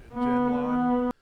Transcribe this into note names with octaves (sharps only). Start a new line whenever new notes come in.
B3
B3